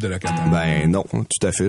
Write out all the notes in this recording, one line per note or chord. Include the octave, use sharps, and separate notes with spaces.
E3 F3 B3 G#5